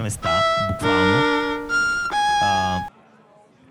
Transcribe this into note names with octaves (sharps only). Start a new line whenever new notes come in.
E5
D4 A#4
F6
G#5